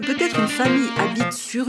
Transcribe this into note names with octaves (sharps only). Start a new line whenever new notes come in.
D4
A#3
D#3 C4
D4
F3 A#3
D#3
F3